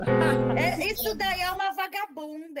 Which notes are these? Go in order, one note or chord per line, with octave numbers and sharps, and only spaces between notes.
B2 G#3 C4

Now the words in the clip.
é, isso daí é uma vagabunda.